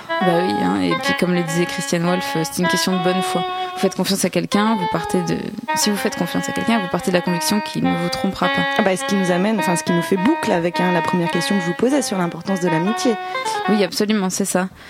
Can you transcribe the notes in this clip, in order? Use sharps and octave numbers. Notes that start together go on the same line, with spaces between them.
E4
F#4
G#4
C5
C4
C#4
C4
C#4
C#4
E4
F#4
C5
A4
A4
G#4
D#4
C#4
C4
C#4
C4
C#4
D#4
C4
C#4
C#4
D#4
E4
D#4
D#4
D#4
C#4
C4
C#4
D#4
F#4
C5
A4
G#4
F#4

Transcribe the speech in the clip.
Bah oui, hein, et puis comme le disait Christian Wolff, euh, c'est une question de bonne foi. Vous faites confiance à quelqu'un, vous partez de. Si vous faites confiance à quelqu'un, vous partez de la conviction qu'il ne vous trompera pas. Ah bah, ce qui nous amène, enfin, ce qui nous fait boucle avec hein, la première question que je vous posais sur l'importance de l'amitié. Oui, absolument, c'est ça.